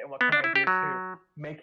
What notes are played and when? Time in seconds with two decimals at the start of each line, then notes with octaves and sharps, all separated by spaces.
0.21 B3
0.32 D4
0.44 E4
0.56 G4
0.67 F#3